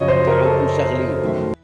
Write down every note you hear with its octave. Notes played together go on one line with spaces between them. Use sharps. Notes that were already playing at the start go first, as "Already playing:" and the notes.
Already playing: F#2 C#3 F3 C#5 D#5
C5
A#4
A4
C5
F#2 D#3 A3